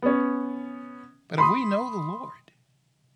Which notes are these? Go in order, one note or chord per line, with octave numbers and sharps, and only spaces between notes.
B3 C#4
B5 C6 D#6